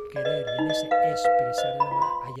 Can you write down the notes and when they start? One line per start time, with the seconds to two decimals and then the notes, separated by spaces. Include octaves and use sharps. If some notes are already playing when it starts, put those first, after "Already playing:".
Already playing: G#4
0.16 D5
0.25 B4 D#5
0.47 D#5
0.59 D#4
0.70 D#5
0.91 B4 F5
1.24 B4 F5
1.58 C5 D#5
1.80 B5
1.91 F4
2.02 C6